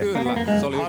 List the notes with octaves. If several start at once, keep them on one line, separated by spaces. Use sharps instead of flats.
A#3
B3
A#3
G#3